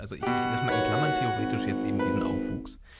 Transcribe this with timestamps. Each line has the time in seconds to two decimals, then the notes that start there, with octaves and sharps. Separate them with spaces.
0.23 B2 F#4 G4 F#5
0.69 D#2 B4 C#5
1.38 G#1
1.99 B4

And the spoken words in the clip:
also ich, ich sag mal in Klammern theoretisch jetzt eben diesen Aufwuchs.